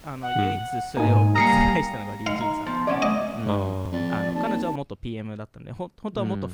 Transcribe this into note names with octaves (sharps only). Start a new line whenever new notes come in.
F#5
G#2 A#3 D#4 G#5
G3 A#3 G#5 A#5 D#6 C7 C#7
D#4 D#5 F5
A#5
F3 B3
C#4 C#5 D5 E5 F#5
D#5
F2 D5
D#2 A5